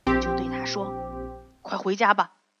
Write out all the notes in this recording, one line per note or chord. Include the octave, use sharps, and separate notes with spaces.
A#1 C4 G4